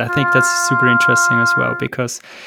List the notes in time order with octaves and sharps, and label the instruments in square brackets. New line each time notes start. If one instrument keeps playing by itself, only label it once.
[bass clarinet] F4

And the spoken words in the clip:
I think that's super interesting as well because,